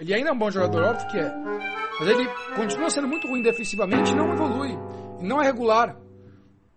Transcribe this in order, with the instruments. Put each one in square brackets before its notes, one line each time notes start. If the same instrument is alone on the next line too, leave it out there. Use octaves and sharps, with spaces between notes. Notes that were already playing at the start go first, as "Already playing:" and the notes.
[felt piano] G#2
F6
G5
D4
[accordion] G#3
G5
A4
C#6
B4
B3
E6
C4
C#3
G#4
[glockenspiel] E7
[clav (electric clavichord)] G2 B2 [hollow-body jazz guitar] C4 G4 G#4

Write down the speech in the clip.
Ele ainda é um bom jogador, óbvio que é. Mas ele continua sendo muito ruim defensivamente não evolui. Não é regular.